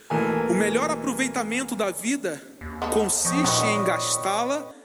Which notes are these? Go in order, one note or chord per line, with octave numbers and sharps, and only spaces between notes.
B1 E3 F#3 A3 A#3 G#5
D#2
B3 D#4 A4
F3 C4 C#5 D#5
A#2 D#3 F#3 G4 B4 D#5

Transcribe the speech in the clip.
o melhor aproveitamento da vida consiste em gastá-la